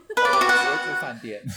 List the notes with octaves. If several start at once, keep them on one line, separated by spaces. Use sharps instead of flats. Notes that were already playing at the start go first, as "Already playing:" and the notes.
B4
D5
G4
F#4
F#5